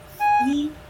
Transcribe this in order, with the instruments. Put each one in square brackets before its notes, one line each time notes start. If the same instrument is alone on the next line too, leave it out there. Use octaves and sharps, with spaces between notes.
[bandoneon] G#5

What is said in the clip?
Y